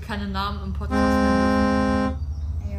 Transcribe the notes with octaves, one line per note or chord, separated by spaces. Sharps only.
G#3 C4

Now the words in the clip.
keine Namen im Podcast nennen dürfen. Ja,